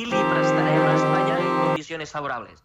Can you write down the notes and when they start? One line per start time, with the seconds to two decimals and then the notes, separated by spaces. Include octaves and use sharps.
0.10 D#3 F3 C4 G4 C5
0.74 F3 C4 G4 C5
1.37 D#3 F3 C4 G4 C5